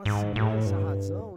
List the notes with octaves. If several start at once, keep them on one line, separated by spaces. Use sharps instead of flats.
G#2
A2
G2